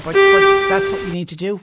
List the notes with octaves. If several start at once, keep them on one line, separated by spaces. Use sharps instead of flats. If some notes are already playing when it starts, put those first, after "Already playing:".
G4